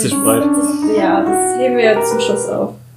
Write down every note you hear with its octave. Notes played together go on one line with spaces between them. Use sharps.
C#4
C#4
D4
D4
D#4
E4
F4
F#4
G4
A#4
B4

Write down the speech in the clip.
sich das- breit. Das, ja, das heben wir zum Schluss auf.